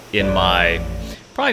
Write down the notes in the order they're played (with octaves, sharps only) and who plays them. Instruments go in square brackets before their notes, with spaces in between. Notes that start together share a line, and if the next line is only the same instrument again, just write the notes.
[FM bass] A1 [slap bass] F2 [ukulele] G4 B4 D5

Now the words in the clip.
in my probably